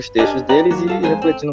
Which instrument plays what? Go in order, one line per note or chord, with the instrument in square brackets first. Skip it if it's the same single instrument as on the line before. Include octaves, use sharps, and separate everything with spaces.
[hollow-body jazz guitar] D4 G4 A#4 D5 D#5 G#5
B4 D5 D#5 G5 A#5
F#3 A#3 F#4
F4 A4 F5
F2 G#3 A#3 C5 G#5
C4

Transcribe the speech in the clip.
os textos deles e refletindo